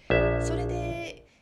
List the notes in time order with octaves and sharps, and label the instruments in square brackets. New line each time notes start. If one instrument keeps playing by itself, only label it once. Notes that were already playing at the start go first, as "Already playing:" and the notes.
[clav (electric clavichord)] A#1 E5